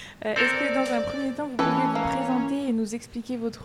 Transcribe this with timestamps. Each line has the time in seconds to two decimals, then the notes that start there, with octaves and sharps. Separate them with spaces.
0.36 C4 A4 A#4 D5
1.59 E3 C#4 A4 B4
1.95 A#3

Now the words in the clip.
Euh, est-ce que dans un premier temps, vous pouvez vous présenter et nous expliquer votre